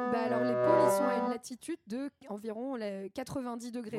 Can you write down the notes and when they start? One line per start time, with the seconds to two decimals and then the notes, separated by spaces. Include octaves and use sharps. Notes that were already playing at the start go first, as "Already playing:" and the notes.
Already playing: B3
0.25 B2
0.63 G3
0.99 B3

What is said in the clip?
Bah alors les pôles ils sont à une latitude de environ la- 90 degrés.